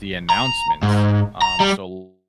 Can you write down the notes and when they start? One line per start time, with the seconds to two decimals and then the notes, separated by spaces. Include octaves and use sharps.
0.30 A#5
0.83 G#2
1.42 A#5
1.60 G3